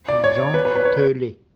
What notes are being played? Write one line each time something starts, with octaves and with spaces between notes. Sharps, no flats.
D5
C#5
B4
B4
B4
C#5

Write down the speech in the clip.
ژان تولی